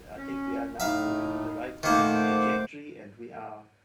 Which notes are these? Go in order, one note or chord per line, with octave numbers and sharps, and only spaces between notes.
C#4
A2 D#4 E5 F5
A#2 D#3 A3 A#3 C5 F#5 D6